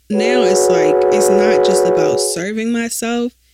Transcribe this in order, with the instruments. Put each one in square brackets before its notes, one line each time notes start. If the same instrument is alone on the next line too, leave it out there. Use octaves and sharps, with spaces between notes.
[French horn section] F#4 G#4 B4 C#5